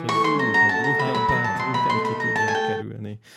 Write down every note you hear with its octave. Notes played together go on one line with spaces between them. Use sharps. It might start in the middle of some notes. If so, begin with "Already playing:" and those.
Already playing: E3
C#6
A3
C6
C#4
A#5
F#4 A#5
A3 A5
A#5
A3
B5
F#3 B5
A#5
F#3
A5
B2 C6
B2 B5
C6
A3
B5
A3
A#5
A3 A5
G#5
A3 G5